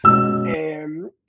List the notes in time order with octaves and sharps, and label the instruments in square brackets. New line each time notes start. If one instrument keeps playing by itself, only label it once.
[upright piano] B2 G#3 C#4 F#4 [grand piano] E6